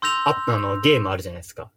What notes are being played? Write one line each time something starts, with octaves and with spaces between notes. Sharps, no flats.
C6 E6 G6 A#6 F7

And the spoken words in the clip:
ああの、ゲームあるじゃないですか。